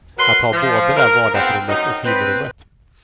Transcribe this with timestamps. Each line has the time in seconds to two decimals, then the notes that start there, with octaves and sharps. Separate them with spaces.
0.18 F#3 A#4 B4 C6
0.53 F3
0.97 A#4
1.34 G#2 F3 B3 C4
1.68 F#2 D#4
2.05 C4 B4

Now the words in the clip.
Att ha både det här vardagsrummet och finrummet.